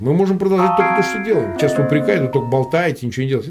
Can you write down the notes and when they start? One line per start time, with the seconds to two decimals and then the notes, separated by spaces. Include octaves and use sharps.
0.58 F5 A5 A#5 C#6 D#6 E6
0.79 C4 F#4 F6 G#6 C7 D7
1.32 E4 F4 E5
1.56 C4 D#5
1.75 A#3 C4 C5 D#5
2.33 A#5